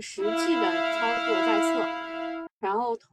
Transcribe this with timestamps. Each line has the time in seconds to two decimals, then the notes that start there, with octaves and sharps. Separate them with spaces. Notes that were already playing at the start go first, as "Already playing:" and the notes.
0.22 E4 F5